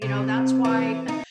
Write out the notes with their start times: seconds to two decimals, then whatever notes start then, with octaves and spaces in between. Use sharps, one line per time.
0.02 C3
0.65 E3
1.08 D#4